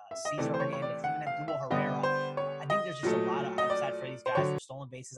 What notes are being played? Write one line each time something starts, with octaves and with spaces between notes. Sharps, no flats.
E5
D#5
C3 E3 A3 D5
C5
C#5
C#5
D5
F#5
F5
E5
D3 G3 B3 D#5
C5
C#5
D#5
A#2 F#3 A3
D#5
D5
C5
D3 F#3 C#5